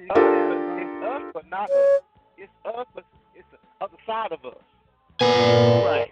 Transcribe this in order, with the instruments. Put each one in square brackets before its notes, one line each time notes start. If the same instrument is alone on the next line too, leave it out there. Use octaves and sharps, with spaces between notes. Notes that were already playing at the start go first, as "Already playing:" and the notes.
[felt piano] D4 F4 G4 A4 A#4
[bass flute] C#5
[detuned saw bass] A#2 [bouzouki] D3 [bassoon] B3 [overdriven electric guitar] A#4 G#5